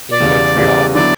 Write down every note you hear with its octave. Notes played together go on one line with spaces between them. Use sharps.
D5
E2 C#3 G3
E2 C#3 G3
D3 F#3 B3 E4 D5